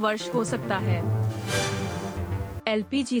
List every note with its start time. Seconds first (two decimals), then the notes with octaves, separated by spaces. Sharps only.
0.20 F3
0.32 D#3
0.48 C3
0.63 A#2
0.78 A2
0.90 G2
1.02 A2
1.71 G2
1.83 F2
1.94 G2
2.17 F2
2.32 G2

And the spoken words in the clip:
वर्ष हो सकता है। एलपीजी